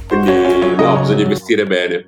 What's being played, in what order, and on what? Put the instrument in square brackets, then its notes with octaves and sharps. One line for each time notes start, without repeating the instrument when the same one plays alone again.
[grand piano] F#4 [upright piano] C5
[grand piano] F#4 [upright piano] C#5
[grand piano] C#4 [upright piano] C#5
[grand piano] F#3 [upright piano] C#5
[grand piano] C#3 [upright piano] D#5
[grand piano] C#3 [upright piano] C#5
[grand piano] F#3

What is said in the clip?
Quindi no, bisogna investire bene.